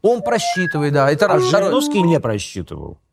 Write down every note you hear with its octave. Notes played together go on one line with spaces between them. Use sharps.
D5
F5
G#6
G5
A4
A#4
F#4
D5
D4
A#5